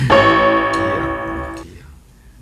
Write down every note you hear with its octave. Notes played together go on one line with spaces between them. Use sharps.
A1 C#5